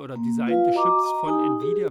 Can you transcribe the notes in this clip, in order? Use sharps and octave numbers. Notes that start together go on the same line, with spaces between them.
A#3
F4 B4 F5
F#4 D#5 A#5 D6
D#5 A#5
D#4 G4 G#5 D#6
G4 G#4